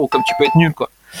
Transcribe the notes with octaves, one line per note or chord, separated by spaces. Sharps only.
A5
F5
A5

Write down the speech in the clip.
ou comme tu peux être nul, quoi.